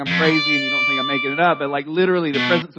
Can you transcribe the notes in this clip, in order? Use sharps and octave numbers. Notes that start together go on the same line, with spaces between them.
F2
D5
B2